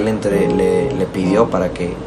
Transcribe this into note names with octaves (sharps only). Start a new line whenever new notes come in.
F3 C4 D#4 G#4
C3
F3 C4 D#4